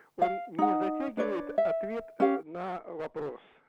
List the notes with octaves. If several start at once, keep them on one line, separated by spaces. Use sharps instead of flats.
F5
D#4 F#5
D4 B4 C#5 D5
E5
C#4 G4 F5